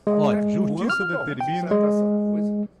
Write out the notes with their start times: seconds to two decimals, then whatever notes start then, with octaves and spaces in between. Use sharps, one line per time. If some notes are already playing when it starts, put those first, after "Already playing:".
0.07 G#3
0.90 F6
1.41 G5
1.71 G#3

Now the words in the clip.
Até Olha, justiça quando nós vamos determina- essa coisa.